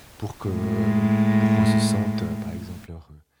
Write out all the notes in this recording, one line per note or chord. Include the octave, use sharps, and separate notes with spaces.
A2 G#3